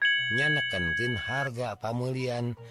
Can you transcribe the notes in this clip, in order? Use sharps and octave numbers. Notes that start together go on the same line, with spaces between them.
G#6 C#7 F#7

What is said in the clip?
nyanekenkin harga pamulian